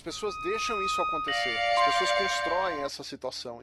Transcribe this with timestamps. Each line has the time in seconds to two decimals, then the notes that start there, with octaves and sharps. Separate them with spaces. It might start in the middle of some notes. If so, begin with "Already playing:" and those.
0.11 D#6
1.28 D5 F5 A#6 C#7 F#7
1.77 C6 G6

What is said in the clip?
pessoas deixam isso acontecer, as pessoas constroem essa situação.